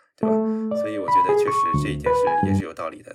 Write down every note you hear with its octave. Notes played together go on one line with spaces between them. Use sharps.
A3
D5
B5
G#4
C#6
D2
B4
G#5
G2